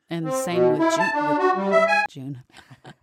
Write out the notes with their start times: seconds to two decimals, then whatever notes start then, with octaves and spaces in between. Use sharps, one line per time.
0.24 C4
0.50 B2
0.79 E4
0.99 A5
1.14 D4
1.39 F#4
1.56 G3
1.71 E5
1.87 G#5